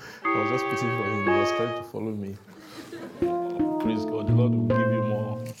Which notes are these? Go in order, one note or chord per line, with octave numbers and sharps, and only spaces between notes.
E4 G4 C#5 D#6 C7
F4 D#5 G#5 G#6
F4
D#4
A3
A#2
C5